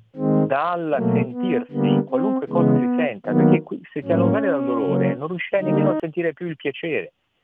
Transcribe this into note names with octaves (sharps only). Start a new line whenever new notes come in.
D#3 G#3 C4
B2 F#3 A3 A#3
B3
D3 G3 A#3 B3
C4
C#3 E3 G#3 B3
D#3 F#3 A#3 B3
A2 F#3 A#3 C#4
C#3 F#3 A#3
D3 G3 A#3 D#4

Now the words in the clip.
dal sentirsi, qualunque cosa si senta, perché qui, se ti allontani dal dolore non riuscirai nemmeno a sentire più il piacere,